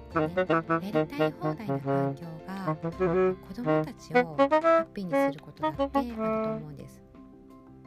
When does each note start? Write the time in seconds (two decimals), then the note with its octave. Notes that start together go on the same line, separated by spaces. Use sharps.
0.15 E3
0.20 D#3
0.36 F#3
0.49 D#3
0.53 E3
0.69 E3
0.94 D#3
1.19 D#3
1.44 D#3
1.67 C#3
1.85 C#3
2.66 D#3
2.83 E3
3.00 F#3
3.07 E3
3.13 F#3
3.65 D#3
4.15 B3
4.39 C#4
4.52 D#4
4.64 E4
5.12 C#4
5.63 D#4
5.79 C#4
5.95 C#4
6.12 A3